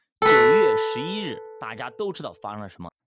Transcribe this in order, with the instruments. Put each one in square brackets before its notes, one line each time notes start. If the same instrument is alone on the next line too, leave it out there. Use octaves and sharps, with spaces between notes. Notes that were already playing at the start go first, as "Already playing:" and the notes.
[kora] A4 B4